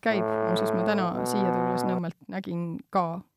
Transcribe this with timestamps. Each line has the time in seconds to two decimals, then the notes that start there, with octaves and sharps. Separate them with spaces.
0.11 A2
1.13 B2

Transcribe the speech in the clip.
käib, muuseas ma täna siia tulles Nõmmelt nägin ka